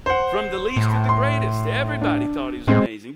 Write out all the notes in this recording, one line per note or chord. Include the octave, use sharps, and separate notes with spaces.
C5 F#5
A2
C6
D4
A2 G#3 C4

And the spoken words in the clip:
from the least to the greatest. Everybody thought he was amazing.